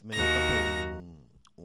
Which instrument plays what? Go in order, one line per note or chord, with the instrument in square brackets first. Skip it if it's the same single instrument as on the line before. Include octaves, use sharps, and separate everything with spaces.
[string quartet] D#2 F#4 A#5 A#6